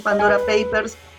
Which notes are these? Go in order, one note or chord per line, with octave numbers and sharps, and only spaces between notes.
D#5
G#5
B4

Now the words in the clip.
Pandora Papers,